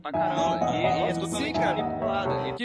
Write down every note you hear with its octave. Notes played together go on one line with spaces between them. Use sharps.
D#3 E5 G#5
E2 E5 G#5
E2 D#5 F#5
E2 D#5 F#5
E3
E2
D#3 E5 G#5
D#2 D#5 F#5
D#2 C#5 E5
C2 A4 C#5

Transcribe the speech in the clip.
pra caramba. Não, cara, e, e é totalmente sim, manipulada. e Que